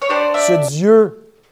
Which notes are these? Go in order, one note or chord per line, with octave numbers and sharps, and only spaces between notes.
C#5
D4 G4 C5 D5
D5 E5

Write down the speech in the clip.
Ce Dieu